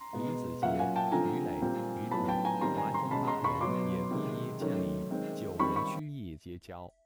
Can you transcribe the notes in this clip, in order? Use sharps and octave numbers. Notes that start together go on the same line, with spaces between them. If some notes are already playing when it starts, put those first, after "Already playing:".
Already playing: A#5 C6
B2 G#3 B3
A#2 F#3 A#3 C#4 E5 F#5
F#5 G#5
G5 A5
D3 F3 A3 C4 G#5 A#5
A#2 G3 C4
A2 F#3 B3 A5 B5
G5 A5
G#5 A#5
D#3 G3 C4 A#5 C6
G#5 A#5
A#5 C6
B2 G#3 C#4 A5 B5
A#5 C6
B5 C#6
B2 F#3 B3 C6 D6
C3 D#3 G#3
D#3 F#3 A3 C#4
D#3 G#3 C4
D#3 G3 C4 B5 C#6
B5 C#6